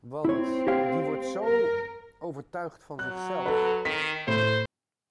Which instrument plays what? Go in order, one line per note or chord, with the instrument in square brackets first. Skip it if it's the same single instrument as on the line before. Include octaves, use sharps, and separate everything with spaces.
[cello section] C4 [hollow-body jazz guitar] E4 C#5
[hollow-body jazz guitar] G4 C#5 F5
[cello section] A#4
[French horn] F#3 [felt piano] F#6
[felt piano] A4 B4
[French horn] D#3 [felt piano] B6
[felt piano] A2 [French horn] C5